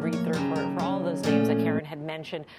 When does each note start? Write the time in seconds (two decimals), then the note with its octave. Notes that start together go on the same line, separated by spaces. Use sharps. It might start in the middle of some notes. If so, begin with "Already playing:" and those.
Already playing: A2 F3 A#3
0.13 C#5
0.33 D#2 C#3 F#3 C5
0.56 A#4
0.79 C#4
1.23 A#2 F3 A3 C#4